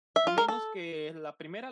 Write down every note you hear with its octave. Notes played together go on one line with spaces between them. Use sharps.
E5
F4
A#4
A4